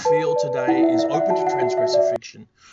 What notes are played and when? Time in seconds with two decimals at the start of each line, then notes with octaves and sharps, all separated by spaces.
0.05 B4 A5
0.36 D5
0.68 E4 F#5
0.83 E5
0.99 D5 E5
1.14 F#5
1.30 F#4 A5
1.47 F#5
1.61 F#4 E5
1.77 E5
1.94 D5